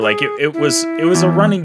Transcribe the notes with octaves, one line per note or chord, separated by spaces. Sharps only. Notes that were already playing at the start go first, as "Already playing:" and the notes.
G#4
E4
E2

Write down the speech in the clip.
Like it, it was it was a running